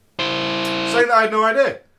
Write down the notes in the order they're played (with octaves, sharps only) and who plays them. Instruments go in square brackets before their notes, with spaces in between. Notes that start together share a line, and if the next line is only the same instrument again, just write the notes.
[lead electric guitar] E4 C5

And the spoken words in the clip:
Saying that I had no idea.